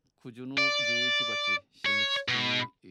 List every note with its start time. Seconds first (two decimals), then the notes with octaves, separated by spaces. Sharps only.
0.58 D5
1.85 C#5
2.28 B2